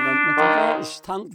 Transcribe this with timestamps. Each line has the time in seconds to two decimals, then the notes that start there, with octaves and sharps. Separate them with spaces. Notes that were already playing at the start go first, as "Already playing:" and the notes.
Already playing: D4
0.37 D#3